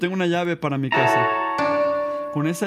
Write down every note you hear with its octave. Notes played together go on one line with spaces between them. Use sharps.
E4 F#4 A4 C#5 A5 A#5
D4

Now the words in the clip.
tengo una llave para mi casa. Con esa